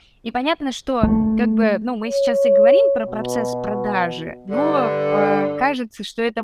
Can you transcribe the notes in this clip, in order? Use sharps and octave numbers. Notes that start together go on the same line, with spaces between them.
A3
C#5
B2
G2 D3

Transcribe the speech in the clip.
И понятно, что как бы, ну, мы сейчас и говорим про процесс продажи, но э, кажется, что это